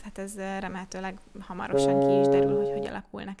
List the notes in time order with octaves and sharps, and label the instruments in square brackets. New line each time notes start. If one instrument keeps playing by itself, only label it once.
[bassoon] C#3